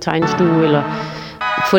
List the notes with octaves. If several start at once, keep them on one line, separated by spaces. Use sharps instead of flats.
D3 F#3 A3 A4
D#3 A3
D#5 F#5 G#5 B5 D#6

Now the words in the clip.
tegnestue, eller få